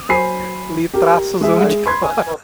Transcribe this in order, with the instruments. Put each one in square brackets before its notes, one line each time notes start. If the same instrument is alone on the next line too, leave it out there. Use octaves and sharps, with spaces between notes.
[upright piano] F#3 C5 G#5 B5 C7
G4 A#4
G#3 G#4 E5
B5 C6 G#6
G#5